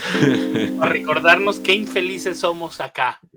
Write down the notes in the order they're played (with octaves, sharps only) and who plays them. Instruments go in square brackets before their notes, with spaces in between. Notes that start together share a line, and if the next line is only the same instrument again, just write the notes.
[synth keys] G3 C4 D#4 F4 A4 C5